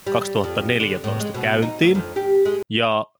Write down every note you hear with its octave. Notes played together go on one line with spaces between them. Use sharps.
G3
F2
D3
A2
G#3
B2
D#4
D2
F2
G4
G#3